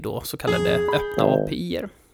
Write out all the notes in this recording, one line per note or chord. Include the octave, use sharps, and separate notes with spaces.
F2 G#4
B5 G6
G#1 D#3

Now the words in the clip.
då så kallade öppna API-er.